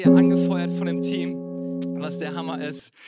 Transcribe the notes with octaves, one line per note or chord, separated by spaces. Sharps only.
F3 C4 G#4 C#5